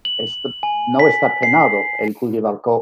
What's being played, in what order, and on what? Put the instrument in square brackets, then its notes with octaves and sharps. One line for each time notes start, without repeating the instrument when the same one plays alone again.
[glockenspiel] F#7
G#5
B6
C7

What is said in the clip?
este no está penado el cultivar